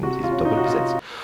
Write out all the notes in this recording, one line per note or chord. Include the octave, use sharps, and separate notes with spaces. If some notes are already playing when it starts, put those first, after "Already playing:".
C3 F#4
F4
C#4
D#4
C3 F#4
F4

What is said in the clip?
Sie sind doppelt besetzt.